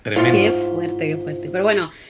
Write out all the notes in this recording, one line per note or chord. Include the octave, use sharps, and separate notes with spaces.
G#2 E4 F4 C5 C#5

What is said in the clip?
Tremendo. Qué fuerte, qué fuerte. Pero bueno,